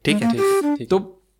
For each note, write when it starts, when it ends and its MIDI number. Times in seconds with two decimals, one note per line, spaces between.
0.08 0.20 56
0.21 0.31 58
0.37 0.59 67
0.62 0.74 62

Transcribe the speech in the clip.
ठीक है ठीक है। तो